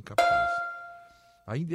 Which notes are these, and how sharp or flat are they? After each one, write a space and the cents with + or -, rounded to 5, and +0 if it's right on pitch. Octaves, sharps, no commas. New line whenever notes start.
F5 -15